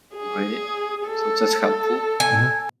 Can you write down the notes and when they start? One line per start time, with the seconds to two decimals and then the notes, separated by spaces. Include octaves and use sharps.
0.16 G#4
1.06 A4
2.20 G#5